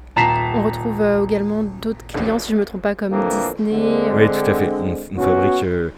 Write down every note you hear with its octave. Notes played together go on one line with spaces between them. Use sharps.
D#1 A5 A#5 B6 C7 E7
F2 A2 D3 E3 A#3 D4
D3 G#3 C4
B3 C#4 F#4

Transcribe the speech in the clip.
On retrouve également d'autres clients, si je ne me trompe pas, comme Disney. Oui, tout à fait. On, fabrique